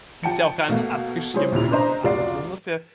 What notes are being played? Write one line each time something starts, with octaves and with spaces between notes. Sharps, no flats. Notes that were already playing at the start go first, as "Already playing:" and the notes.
F3 G5 A5 C#7
B2 A3 A#3 F5
F3 G3 E4 G#4 C5 C#5
D#2 A#2 C#3 E4 F7
D4 B4 C5 D#5 A#5
F1 C#2 F4 F#4 D5 C7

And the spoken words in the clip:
die ist ja auch gar nicht abgeschirmt genug und alles. Das muss ja.